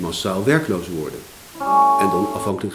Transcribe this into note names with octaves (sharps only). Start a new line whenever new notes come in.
E4
C#4
G3
A3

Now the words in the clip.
massaal werkloos worden. En dan afhankelijk